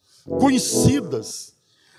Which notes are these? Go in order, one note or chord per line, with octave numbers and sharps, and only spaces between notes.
F#1 F#2 E3
B2 G#3 B3 E4 A4